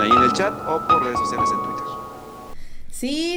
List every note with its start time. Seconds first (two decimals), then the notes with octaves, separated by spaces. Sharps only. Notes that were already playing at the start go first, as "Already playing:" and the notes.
Already playing: E6
0.11 D#6
0.17 E6
0.90 D#6
1.15 C#6
1.38 C#6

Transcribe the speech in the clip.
ahí en el chat o por redes sociales en Twitter. Sí,